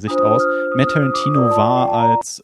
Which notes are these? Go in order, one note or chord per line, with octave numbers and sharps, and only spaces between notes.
D4 F4 C5 D#6
D#6
D#6
F6
D#6
F6
D#6
D6
D#6
F4 A#4 D5 D#6
A5
A5
G5
A5
A#5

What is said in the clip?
Sicht aus, mehr Tarantino war, als